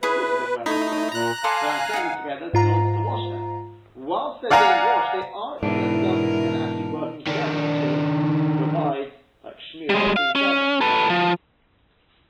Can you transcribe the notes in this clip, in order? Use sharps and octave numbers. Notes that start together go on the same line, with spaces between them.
E4 G#4 B4 C#5
A3 D#4 E4
A#2 A#5 F#6
A4 D5 F5 G#5 C6
D#4 F#5
G#2 F4 A#5
D5 F5 F#5 G#5 A#5
G#2 B2 E3 B3 D4 E4 A#4
D#3 D4
G3 G#3
F5
C#4
A4 B4
F3